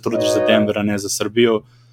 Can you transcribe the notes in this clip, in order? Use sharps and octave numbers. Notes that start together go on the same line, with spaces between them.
D#4 F#4 B4 C#5 D#5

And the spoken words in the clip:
trudiš za Denver, a ne za Srbiju.